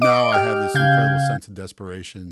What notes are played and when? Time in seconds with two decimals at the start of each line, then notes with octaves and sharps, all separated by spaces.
0.01 D#5 D6 D7
0.32 G4 G5 F6
0.74 C#3 F5 G6 G#6